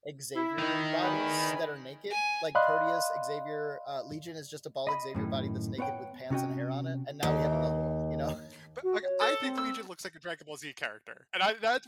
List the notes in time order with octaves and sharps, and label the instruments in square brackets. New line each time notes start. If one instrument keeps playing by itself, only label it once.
[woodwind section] E4
[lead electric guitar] D#3 D#4
[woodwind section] E2 G#5 B5
[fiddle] G#5
[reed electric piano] D5 D#5 F5 B5 C6 F#6
[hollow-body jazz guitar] D#5 B5
F#2 A2 D#3
B3 C#5 F#5 G5
C3 C#4 F#4 D#5 G5
[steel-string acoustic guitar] D#2
[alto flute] F#4
C#5
[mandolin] A4
[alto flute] C4
[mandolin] E6